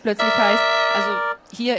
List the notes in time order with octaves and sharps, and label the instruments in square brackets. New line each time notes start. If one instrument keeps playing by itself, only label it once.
[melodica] A#4 D5 [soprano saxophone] E5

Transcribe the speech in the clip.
plötzlich heißt, also hier